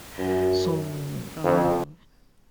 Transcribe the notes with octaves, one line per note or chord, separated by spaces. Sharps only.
F#2
F2